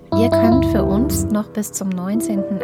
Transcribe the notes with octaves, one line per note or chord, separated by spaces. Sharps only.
G2 E4
G2 E4
F4
D2 E4
D2
D2
F#2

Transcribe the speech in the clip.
Ihr könnt für uns noch bis zum 19.